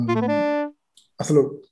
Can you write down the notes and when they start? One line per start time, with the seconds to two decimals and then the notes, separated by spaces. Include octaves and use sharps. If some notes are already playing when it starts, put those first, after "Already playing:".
0.08 F4
0.15 A3
0.21 B3
0.28 D4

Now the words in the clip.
అసలు